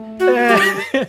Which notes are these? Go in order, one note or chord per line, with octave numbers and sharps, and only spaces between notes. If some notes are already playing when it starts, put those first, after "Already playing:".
Already playing: A3
F#4
G3 G4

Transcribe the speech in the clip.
É...